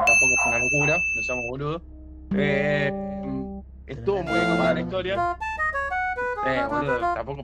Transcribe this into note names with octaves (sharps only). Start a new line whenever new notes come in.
E7
G3
A2 F3 B3 F5
F4
A5
D#5
C#5
F#5
B4
G#4
C#4
D4
B4
F4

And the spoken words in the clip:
tampoco fue una locura, no seamos boludos. Eh, estuvo muy bien contada la historia. Eh, boludo, tampoco